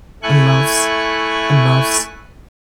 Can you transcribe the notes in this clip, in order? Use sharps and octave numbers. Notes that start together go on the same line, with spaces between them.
A3 E4 G#5 C#6 F#6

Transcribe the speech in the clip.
and loves and loves?